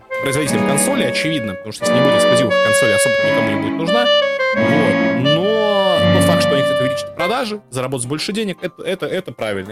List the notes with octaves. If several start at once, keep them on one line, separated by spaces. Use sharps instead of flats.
C5
E3 G3 A#3 D#4 G#4 C#5
F#3 A#3 D#4 G#4 B4 D5
C#5
D#3 G#3 C#4 E4
D5
D5
C#5
C5
A2 F3 A#3 C#4 E4 C#5
D5
D5
G2 D3 F3 A#3 C#4
C5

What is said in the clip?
производителям консоли, очевидно, потому что если не будет эксклюзивов, консоли особо никому не будет нужна. Вот. Но тот факт, что они хотят увеличить продажи, заработать больше денег, это, это, это правильно,